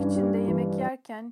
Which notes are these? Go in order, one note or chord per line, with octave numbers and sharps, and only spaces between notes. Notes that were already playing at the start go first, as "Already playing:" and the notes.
Already playing: G2 E3 C#4
G3
E3